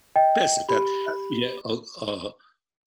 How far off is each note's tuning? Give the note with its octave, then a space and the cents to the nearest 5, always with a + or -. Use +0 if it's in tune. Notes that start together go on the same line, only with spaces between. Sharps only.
D#5 +20 G5 +0
G4 +0 B5 +0